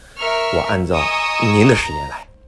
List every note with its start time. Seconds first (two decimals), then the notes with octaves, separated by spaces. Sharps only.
0.17 A#4 E5 C#6 F6
0.92 D#5 G#5 A#5 C#6 D#6 E6
1.77 A#5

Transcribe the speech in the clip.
我按照您的时间来，